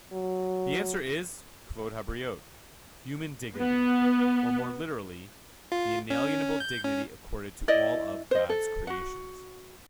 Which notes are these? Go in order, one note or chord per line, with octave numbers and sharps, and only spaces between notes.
F#3
B3
F4
C#4
G6
C#4
E4 D5 D#5
C5 D#5
A4
F#4 F#5